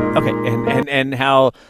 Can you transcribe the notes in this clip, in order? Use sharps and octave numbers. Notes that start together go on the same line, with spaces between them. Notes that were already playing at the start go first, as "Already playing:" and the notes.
Already playing: A#2 G#3 D#4 A#4 D#5
A#3